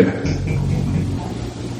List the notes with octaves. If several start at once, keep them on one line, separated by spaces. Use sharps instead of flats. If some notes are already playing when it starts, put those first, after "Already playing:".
F#1 D#3
D#3
F#1
E3
F#1
D#3 F#3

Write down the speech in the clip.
that?